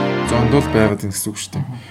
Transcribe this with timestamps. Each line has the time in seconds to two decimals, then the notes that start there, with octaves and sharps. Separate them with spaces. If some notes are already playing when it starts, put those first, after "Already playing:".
Already playing: C3 G3 A#3 D4 F4 C6
0.24 D#2 D3 A3 D#4 A#5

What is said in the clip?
зонд бол байгаад байна гэсэн үг шүү дээ.